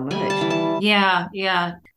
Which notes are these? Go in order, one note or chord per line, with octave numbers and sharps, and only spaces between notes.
G3 G#5
A5
E3
A5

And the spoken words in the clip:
much. Yeah, yeah.